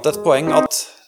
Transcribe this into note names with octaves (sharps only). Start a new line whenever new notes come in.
G#3
C4 D#4 G4